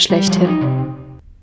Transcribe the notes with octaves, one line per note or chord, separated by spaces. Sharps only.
G3
F3
D#4
C3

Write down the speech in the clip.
schlechthin.